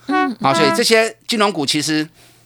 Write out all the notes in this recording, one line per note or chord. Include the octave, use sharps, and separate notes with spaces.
F#4
E4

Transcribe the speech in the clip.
嗯，啊，所以这些金融股其实。